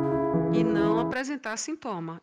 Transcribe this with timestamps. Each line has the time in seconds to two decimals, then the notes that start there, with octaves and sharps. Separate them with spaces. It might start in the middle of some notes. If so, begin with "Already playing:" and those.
Already playing: C#3 E4
0.11 E4
0.33 E3
0.56 E3
0.78 E4